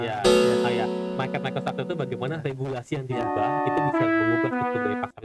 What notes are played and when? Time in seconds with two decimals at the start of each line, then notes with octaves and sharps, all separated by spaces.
0.25 F#3 A3 B3 C#4
3.13 D4 F#4 D#5 A5
3.93 E4
4.51 B3